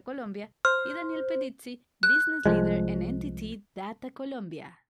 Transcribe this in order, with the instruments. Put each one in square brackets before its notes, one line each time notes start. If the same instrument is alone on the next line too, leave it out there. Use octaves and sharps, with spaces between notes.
[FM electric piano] C5 [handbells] F6
[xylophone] F#6
[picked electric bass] C2 F3 G#3